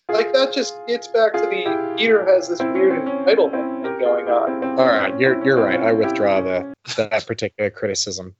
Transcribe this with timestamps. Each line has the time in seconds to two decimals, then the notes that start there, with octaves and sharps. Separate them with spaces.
0.09 F4 G#4
1.34 F4 G#4
1.65 E4 G4
2.60 C4 E4
2.75 C#4
2.91 C4
3.06 C#4
3.53 C4 E4
3.84 G4 A#4
4.05 F4 G#4
4.27 E4 G4
4.47 C4 E4
4.62 C4
4.79 C#4
4.94 C4
5.09 C#4
5.26 C4 E4
5.41 C#4
5.57 C4 E4
5.73 C#4 F4
6.03 E4 G4
6.35 C#4